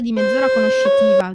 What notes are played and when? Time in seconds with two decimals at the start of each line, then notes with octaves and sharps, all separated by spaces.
0.18 C5
0.85 C#5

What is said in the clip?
di mezz'ora conoscitiva